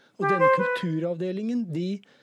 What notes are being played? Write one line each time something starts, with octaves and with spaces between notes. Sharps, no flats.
G4
C5
B4